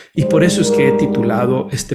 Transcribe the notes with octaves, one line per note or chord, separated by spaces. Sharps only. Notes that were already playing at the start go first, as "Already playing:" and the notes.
G#2 G3 C5
A#4